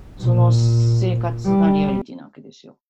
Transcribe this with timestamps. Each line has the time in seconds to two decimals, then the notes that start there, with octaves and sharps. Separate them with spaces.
0.20 A#2
1.45 G3